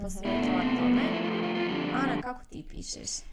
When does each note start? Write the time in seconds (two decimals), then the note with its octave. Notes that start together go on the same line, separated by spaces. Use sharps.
0.25 B2 A3 E4
0.42 D4
0.60 C4
0.78 B3
0.96 G2 F3 A3 C4
1.04 D4
1.14 E4
1.22 F4
1.31 G4
1.43 F4
1.55 F4
1.67 F2 D3 G3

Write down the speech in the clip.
posvetila tome. Ana, kako ti pišeš?